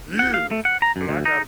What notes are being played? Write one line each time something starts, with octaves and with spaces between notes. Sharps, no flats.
F#5
F5
A3
F#5
A#5
F#2
D2
D#4